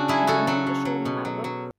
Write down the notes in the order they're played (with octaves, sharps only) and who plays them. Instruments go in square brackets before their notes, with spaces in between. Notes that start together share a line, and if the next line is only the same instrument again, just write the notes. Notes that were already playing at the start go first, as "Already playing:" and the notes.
Already playing: [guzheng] C#3 D4 F#4
F#3 E4 G#4
C#3 F#4 A4
F#3 F#4 A4
F#3
F#3
B2
F#3
F#3